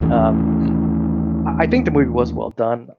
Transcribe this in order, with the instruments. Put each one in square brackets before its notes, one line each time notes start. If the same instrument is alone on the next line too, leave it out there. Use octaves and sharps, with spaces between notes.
[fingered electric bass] D#2 E3 A3 C#4